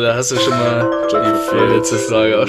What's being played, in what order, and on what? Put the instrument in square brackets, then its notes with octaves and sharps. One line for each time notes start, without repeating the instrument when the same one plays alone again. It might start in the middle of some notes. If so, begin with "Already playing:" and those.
[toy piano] B4
E4 C5 C6
E5 E6
B4
D5 D6
E4 C5 C6
D5 D6
B4 D5 D6
E5 E6
E4 E5 E6
B4 C5 C6
B4 B5
E4 B4 B5
G4 C5
E4